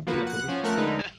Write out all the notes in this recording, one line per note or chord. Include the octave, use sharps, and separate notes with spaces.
F3 A#3 F#4 B4
F#5 F#6
F3 C#4
F3 A3 A#4 F#5 F#6
D3 G#3 D#4 A#4 B4